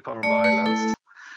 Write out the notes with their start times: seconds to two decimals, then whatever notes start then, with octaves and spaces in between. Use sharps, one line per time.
0.23 A3 D5
0.44 A3 B4
0.66 E4 A4